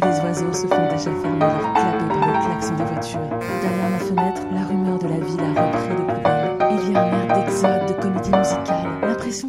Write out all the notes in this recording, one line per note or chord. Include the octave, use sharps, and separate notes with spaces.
G2 D5 F#5
G2
F#3
F#3
G2 D5 F#5
G2
F#3
G2
A2 D#5 G5
A2
A#5
A2 F#5 A5
A2
G3 A#5
A5
A2
G5 A#5
A2
A2
A#2
A#2
A#2
A#2
G3
A#2
A#2
G3
F#3 F#5 A5
G2
G2
F#3
F#3
G2
F#3
G2
A#2 D#5 G5
A#2
F#3
A#2
A#2 D5 F#5
F#3
F#3 D#5 G5
F#3
A#2 D#5 G5
A#2
A#2 D#5 G5
G3
G3 D5 F#5
G3
A#2
A#2
F#2 D5 F#5
F#2
F#2 D#5 G5
F#2
G3 C5 D#5
G3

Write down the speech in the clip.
les oiseaux se font déjà fermer leur clapet par le klaxon des voitures. Derrière ma fenêtre, la rumeur de la ville a repris de plus belle. Il y a un air d'exode, de comédie musicale. L'impression